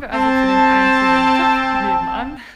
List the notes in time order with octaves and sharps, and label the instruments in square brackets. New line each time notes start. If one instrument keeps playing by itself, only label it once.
[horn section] C4 A5